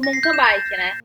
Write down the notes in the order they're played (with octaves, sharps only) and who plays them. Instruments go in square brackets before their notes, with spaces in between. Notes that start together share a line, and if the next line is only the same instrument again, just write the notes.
[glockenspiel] A#6
C7
G6
E7
A6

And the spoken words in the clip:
mountain bike, né?